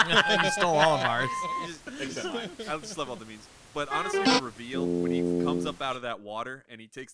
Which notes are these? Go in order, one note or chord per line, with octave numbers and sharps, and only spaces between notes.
G#5 G6
E5 G5
C6
F#4 G#4
G3 A#3 G4
C4 A#4 B4
F2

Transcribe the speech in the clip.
one. you stole all of ours. Just- Except mine. I just love all the memes. But honestly, the reveal when he comes up out of that water and he takes